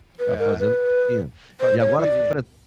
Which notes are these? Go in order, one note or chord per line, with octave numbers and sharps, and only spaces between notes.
B4
A#4
B4
C5
C#5
D5